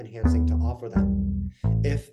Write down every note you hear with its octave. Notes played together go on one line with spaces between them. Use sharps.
D#2 B3
E1 B1 G3
A1